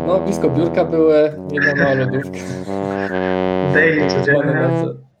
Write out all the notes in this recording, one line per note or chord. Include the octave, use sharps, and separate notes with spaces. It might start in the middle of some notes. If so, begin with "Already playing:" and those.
Already playing: E2
F#2
G2
F#2
G2
F#2
F#2
D3
E3